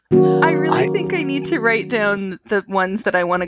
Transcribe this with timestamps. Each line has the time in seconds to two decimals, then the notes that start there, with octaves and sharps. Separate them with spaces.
0.11 D#3 F#3 A#3 C#4 F#4